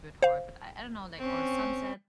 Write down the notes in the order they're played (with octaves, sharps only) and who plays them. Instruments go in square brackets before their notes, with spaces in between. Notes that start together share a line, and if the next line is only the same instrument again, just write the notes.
[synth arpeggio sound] C5 F5
[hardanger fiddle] C4 C#4